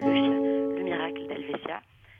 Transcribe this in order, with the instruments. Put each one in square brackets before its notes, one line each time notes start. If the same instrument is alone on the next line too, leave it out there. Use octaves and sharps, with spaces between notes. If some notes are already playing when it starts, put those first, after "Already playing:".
[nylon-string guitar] C#4 A4